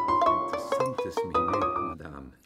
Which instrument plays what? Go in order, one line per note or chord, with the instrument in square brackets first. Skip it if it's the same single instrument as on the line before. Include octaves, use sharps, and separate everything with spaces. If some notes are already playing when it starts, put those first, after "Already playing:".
Already playing: [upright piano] B5
C6
[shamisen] F5
[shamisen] E5 [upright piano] C#6
[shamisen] D5
C#5
C5
B4
A#4
[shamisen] B4 [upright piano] D#6
[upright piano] D6
[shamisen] C5
[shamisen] C#5 [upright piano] D#6
[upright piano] D6